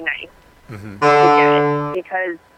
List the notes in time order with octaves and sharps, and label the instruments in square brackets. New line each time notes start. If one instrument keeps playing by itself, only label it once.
[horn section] D3